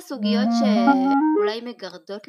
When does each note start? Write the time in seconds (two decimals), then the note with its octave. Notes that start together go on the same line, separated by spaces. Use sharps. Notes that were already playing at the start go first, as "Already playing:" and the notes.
0.15 G#3
0.45 A#3
0.63 G#3
0.76 A#3
0.87 C#4
0.90 C4
1.05 C#4
1.21 D#4
1.36 G#4